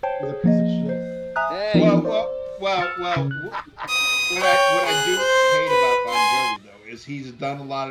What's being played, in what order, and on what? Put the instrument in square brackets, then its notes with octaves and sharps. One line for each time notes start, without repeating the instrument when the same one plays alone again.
[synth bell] C5 C#5 G5 A5
G#4
F3 A#3 D#5
C5
E5 G#5 A#5 D#6 F#6
[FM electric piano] E3 F3 B3 D4 D#4 A#4
C5 D5
E6 F6 A6 C#7
C#3
F#6
[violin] D#6
C#5 G5
G#4 F#6
C5
B4
G#5 C6